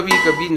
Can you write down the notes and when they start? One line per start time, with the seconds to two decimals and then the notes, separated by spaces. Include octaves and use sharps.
0.11 B5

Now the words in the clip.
بھی کبھی ان